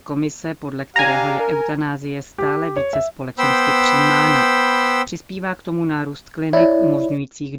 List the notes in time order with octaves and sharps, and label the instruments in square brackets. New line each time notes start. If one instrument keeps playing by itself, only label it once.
[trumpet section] D4 F5 [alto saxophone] G4 [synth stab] G#5 A#5
[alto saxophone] A#4
[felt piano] G4
C#5
E5
[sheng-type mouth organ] B3 C5 G5 B5 E6
[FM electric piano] E4 [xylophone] C#5 D5